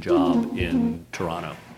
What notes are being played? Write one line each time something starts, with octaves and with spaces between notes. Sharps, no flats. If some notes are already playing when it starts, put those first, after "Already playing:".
F4
C#4
C4
A#3
C4
A#3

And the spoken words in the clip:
job in Toronto.